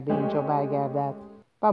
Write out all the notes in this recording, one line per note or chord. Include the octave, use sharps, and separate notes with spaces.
G#3 A3 C#4 G4 G#4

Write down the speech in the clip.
به اینجا برگردد و